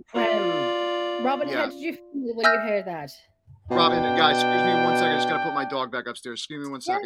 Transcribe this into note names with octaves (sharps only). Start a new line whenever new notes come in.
F4 D5
E5 G#5 E6 F6 G6 A#6
B2 D4 G5